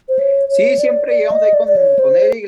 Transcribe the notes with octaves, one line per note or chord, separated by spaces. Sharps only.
C5
C#5
C#5
D5
D5
D#5
D5
D5
C#5
C5